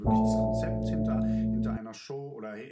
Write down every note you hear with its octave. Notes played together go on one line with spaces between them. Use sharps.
A#1 A2 A3